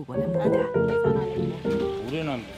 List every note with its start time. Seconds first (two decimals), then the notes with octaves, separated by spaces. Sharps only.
0.14 D#2 D#3 G#3 C#5
0.25 C#5
0.35 C5
0.44 A1 A2 E3 G#3 B4
0.52 C5
0.59 B4
0.74 F2 C#3 F3 A3 A#4
0.90 A#4
1.04 E1 D2 C#3 F#3 A4
1.35 D2 C#3 F3
1.64 G#2 E3 G3 C4 A#4
1.80 G4